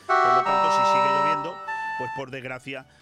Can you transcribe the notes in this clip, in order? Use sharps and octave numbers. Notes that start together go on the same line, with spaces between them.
F#4 G4 E5 F#5
G3 A#5 E6
A5